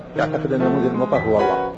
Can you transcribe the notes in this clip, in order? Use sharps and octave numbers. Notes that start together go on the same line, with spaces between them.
D#3
F3 A3 F#4
G#3
E1 B6
C#4 F#4 A#4 B4 C#5 B5